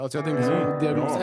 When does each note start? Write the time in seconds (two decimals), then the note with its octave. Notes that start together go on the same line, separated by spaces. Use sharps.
0.16 E3
0.25 B2
0.33 D3
0.42 B3
0.51 D#3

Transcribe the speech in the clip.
Alltså jag tänker Mm, som diagnos ja.